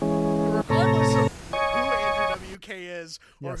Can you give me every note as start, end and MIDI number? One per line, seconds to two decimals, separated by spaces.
0.02 0.61 52
0.02 0.61 56
0.02 0.61 61
0.70 1.27 45
0.70 1.27 48
0.70 1.27 69
0.70 1.27 73
0.70 1.27 82
1.53 2.34 73
1.53 2.34 75
1.53 2.34 80
1.53 2.34 85